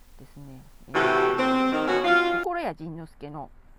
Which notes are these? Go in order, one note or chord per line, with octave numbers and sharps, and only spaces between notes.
A2 C3 E3 F#4 G4
C4
D#3
B2 C#4 F#4
F4